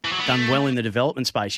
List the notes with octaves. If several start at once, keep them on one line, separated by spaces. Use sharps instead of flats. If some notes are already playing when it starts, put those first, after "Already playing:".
E3
F#3
B3
A3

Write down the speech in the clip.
done well in the development space.